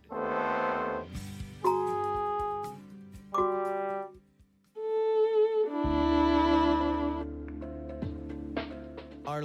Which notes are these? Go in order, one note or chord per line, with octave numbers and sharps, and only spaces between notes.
D#2 A3 B3 C4 A4 C5
F#4 G#4 A#5
G3 F#4 D6
A4
D4 E4